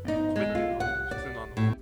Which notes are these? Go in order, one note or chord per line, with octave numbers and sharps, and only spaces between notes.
D#4
G#3
F4
F#5
D5
A2